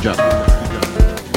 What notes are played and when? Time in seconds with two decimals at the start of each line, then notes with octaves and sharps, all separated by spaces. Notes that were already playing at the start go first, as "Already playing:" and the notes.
0.18 A2 D#5
0.44 A2
0.70 F3
0.95 A3